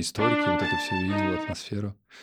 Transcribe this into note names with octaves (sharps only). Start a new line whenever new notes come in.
D4
A5
D#4